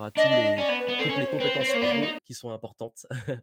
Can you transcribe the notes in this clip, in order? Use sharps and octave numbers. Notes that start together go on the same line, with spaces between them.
D4 D#5
D#5
D#5
C#4 D5
B3
B4
B3
C4 A4
C#4
C#5
C5
C4 B4
C5
C4
C#5
A#3
B3 D5
A#3
D#4